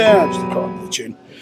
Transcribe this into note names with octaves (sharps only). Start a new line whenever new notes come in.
E1 F#3 B3 G4 B5 D#7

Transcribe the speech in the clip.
Yeah, just a cut under the chin.